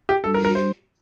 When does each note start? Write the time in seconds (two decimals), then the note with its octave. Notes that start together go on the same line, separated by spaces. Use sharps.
0.09 G4
0.24 G3 D4 F#4 A4
0.34 A#4
0.45 A#4
0.55 C5